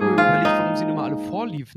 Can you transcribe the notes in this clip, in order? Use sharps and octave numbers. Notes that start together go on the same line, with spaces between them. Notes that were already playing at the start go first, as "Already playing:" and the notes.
Already playing: G#2 F3 A#3 G#4
F4
D#4